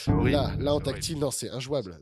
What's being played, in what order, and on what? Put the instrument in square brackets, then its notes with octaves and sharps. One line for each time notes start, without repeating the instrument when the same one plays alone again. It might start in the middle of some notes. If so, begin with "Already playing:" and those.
[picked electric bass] D1 G#1 F#2 D3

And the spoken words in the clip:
horrible. Là, là, en tactile, non, c'est injouable.